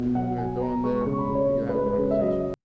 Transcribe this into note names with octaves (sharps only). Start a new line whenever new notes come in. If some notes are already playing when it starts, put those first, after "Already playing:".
Already playing: B2
F#3 F#5
F#3 G#5
B2 A#5
G#3 C#6
C#3 C#6
B5
C#3
C#5
G#3
B4
G#3
B4
C#3
E5
F#3 D#5